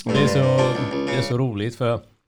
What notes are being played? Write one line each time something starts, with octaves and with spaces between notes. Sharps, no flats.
G2
F4
G2
G2
C#2 D4
C#2
C#2
C#3